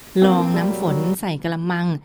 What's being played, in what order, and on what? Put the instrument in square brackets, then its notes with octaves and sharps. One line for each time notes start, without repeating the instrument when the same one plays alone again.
[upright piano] A#3 [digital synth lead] C4
[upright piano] A#3
G3
F#3
F#3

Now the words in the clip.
ลองน้ำฝนใส่กระมัง